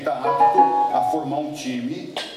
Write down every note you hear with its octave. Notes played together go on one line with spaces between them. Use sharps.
A#4 C#5 B5
D5 E5 G#5 A#5
C#4 B4 G#5 A#5
F#5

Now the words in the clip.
estar apto a formar um time